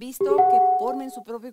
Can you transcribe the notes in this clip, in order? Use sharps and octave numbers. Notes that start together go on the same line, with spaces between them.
G4
G#4
F#5